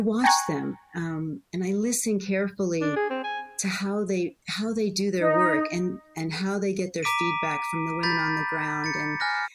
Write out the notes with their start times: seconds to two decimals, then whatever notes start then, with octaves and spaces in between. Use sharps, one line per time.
0.24 G5 G#5 A#5 C#6 F#6 G#6
2.81 D4
2.96 G#4
3.10 C4
3.24 G#5
5.18 D#4
7.03 A#5 D6 B6 D7 D#7
8.03 B5 G6 A6 B6
8.84 A6 C#7
9.20 G#5 F6 F#6 A#6